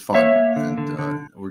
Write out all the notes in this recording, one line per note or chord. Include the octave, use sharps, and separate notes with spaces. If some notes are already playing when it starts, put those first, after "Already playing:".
A#3 C#5 E5
A#3
D3
D3
D3